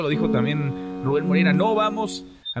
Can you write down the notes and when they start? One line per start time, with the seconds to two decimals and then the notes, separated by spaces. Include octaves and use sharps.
0.12 F#2 A3
1.23 F#3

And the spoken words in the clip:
lo dijo también Rubén Morena, no vamos a